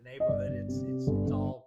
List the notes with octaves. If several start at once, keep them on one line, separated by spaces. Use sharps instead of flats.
D#5
G1 D5
G1
C3
C3
G1
G1